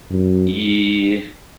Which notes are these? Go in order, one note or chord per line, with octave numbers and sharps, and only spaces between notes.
F#2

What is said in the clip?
И